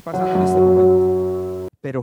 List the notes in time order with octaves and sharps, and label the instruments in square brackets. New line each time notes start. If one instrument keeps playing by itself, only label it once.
[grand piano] F#3 [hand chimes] F#4 F#5
[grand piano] F#2
F#3
F#3